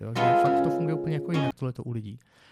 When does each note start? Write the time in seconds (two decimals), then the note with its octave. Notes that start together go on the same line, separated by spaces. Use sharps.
0.15 G#3 B3 F4 A4 D#5
0.45 C#3
1.34 C#4 D#5